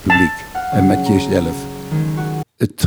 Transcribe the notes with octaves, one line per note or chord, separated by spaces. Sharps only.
A5
F5 F#5
C#3 F#3
A#5
D#3 G#3
F#4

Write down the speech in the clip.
publiek en met jezelf. Het